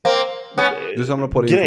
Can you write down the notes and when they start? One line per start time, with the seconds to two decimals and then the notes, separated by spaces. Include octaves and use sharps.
0.05 A#3 C4
0.58 B3 C#4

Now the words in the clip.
Du samlar på dig grejer.